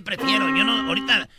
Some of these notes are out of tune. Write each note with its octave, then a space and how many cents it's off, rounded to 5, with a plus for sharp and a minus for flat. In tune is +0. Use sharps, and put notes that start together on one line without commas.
C4 +40 G4 +0